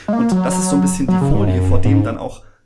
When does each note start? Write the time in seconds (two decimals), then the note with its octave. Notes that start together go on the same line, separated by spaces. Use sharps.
0.08 G#3
0.13 A#3
0.32 F#3
1.08 F#3
1.21 C#3
1.34 G#2
1.47 F#2
1.85 G#2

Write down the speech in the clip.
Und das ist so ein bisschen die Folie, vor dem dann auch